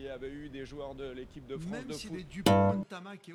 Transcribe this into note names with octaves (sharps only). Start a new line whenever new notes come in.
G2